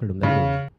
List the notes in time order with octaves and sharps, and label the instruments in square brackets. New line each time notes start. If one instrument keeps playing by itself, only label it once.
[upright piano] C#3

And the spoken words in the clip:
Belum tentu,